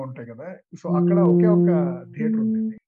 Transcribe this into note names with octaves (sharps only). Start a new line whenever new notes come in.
F3
A3